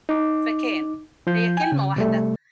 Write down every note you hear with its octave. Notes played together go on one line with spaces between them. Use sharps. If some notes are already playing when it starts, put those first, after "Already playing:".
D#4 D6
F3 F4 G6
G5 G#5
C#3
C3 G3 A3